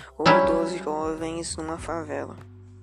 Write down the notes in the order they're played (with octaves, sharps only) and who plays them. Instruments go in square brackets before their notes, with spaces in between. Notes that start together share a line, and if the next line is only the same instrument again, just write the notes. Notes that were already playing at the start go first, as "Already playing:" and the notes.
[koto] F#3 G3 C#4 E4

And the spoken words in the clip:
ou dos jovens numa favela.